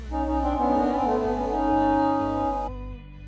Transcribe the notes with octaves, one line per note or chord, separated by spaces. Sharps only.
C#4 D#4
C#4 D#4
C4 D4
B3 C#4
D#4
D4
C#4
C4
A3 B3
A3 B3
B3 C#4
C#4 D#4